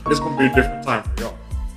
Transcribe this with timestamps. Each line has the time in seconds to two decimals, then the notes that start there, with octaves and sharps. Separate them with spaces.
0.06 C#3 A#3 D#4 C#6
0.21 A#5
0.37 G#5
0.54 F5